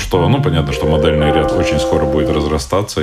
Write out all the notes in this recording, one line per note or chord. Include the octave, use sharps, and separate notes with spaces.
D3 F4
G4 A#4 C5
D4 E4 F4 G4